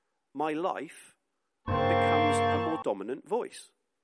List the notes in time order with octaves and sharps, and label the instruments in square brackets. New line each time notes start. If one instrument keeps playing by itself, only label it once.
[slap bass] G2 C#3 [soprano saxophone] A#3 [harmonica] C4 A5 C#6 [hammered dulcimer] C5 G5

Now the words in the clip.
my life, becomes a more dominant voice.